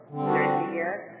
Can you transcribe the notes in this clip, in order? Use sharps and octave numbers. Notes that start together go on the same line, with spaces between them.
D3 G3 C4 D4 F#4